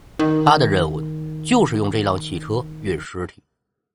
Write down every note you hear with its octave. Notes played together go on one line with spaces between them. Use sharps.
D#3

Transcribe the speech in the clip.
他的任务呢，就是用这辆汽车运尸体。